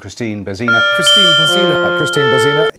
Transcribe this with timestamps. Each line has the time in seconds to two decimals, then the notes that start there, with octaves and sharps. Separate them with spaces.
0.68 D5 F6
1.07 G7
1.48 F3
2.16 A4